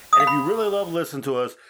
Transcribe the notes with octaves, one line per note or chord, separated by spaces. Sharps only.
D#6
F5
B5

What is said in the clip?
And if you really love listening to us,